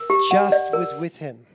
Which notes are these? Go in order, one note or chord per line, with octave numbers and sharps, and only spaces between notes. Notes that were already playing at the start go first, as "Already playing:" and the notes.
Already playing: A#4
G4
F#5
D5
A#4